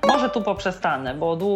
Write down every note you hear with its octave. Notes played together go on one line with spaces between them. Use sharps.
C#5
G#5
D5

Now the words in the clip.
Może tu poprzestanę, bo